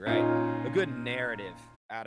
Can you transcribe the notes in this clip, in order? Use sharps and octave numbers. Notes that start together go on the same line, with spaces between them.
A#2 C#4 D#4 F4